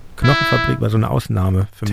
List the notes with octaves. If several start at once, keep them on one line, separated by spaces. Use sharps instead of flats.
E4